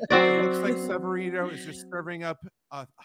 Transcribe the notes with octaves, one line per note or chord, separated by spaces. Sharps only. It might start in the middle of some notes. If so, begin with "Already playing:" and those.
F#3 C4 F#4 D5